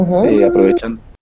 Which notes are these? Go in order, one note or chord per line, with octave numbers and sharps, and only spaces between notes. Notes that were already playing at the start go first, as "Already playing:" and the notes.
F4
D4
F4